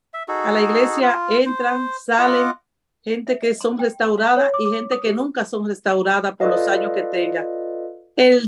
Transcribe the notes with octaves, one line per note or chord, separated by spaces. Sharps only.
E5
D#4 F#4 G#4 A4
F4
C5
F4 D#5 F#5 D6
E5
D#5
C6
G5
F5
C#5
D6
D6
D#6
G4
F4 A4 B4 D5 D#5 F5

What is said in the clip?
a la iglesia entran, salen gente que son restauradas y gente que nunca son restauradas por los años que tengan. El